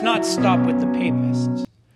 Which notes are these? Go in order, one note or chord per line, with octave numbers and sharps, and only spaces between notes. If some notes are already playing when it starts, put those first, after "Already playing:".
Already playing: E4 F#4
F#3
B2 B3 C#4
F#3
F#3
B2
F#3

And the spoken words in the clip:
not stop with the papists.